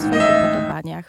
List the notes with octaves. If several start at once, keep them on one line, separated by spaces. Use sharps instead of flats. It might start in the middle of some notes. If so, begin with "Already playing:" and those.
Already playing: A1 G#2 D#3
D#5
E5